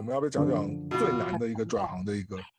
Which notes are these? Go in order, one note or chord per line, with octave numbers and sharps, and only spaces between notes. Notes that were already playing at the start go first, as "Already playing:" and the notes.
F#2 D3 F3
B2 F4